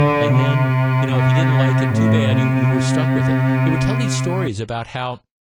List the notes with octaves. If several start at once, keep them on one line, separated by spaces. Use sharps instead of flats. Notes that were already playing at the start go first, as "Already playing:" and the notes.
Already playing: D3
C3
C3
A2
C3